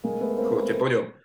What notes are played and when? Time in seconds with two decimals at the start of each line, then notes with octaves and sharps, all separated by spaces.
0.04 G#3 A#3
0.21 A3 B3
0.37 A#3 C4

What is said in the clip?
chodte po ňom.